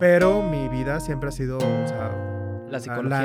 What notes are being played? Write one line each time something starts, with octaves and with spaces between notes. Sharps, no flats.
F1 D#4
A#2 D#3 C4
G2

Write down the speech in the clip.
Pero mi vida siempre ha sido, o sea, La La, psicología.